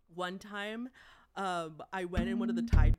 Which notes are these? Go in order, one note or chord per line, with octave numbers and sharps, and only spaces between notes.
A#3
D1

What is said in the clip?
One time, um, I went in one of the tide